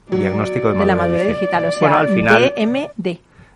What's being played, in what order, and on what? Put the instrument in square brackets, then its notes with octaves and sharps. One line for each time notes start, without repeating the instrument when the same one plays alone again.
[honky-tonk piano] F#3 [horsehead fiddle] D5